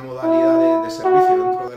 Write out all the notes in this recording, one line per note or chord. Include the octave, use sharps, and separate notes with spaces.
E4
F#4